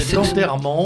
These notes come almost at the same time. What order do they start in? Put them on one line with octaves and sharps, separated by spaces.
F3 F#3 G4